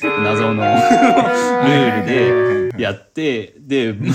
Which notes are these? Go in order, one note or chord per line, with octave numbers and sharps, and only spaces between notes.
D3 G#4 D#7
D#3 F#4 F5
B3 F6
C#4 D#4 F#4 D5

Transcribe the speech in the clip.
謎のルールでやってで